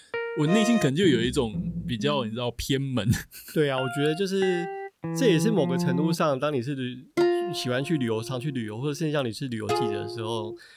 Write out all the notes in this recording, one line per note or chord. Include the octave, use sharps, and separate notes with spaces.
A#4
F4 D#5
C3 F3 G3 G#3
C2
B1 E3 F3
G#3
F5
G4
E3
F3
F4 A#5
F4 G#4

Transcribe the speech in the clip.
我内心可能就有一种比较，你知道偏门。对啊，我觉得就是这也是某个程度上，当你是旅喜欢去旅游、常去旅游，或者甚至像你是旅游记者的时候，